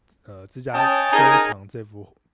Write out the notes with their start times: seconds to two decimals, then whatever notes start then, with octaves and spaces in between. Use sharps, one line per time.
0.74 C#4 D#5 G5 A5
1.12 D#4 G#4 A#4 G#5